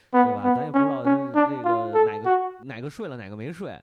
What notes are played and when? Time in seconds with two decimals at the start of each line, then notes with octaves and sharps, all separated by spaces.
0.13 B3
0.44 B3
0.74 C#4
1.05 C#4
1.35 D4
1.64 F4
1.94 A4
2.25 F#4